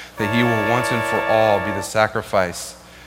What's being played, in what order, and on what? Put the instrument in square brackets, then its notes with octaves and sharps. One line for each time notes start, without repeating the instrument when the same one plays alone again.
[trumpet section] E4 A#4 C#5 D5 A5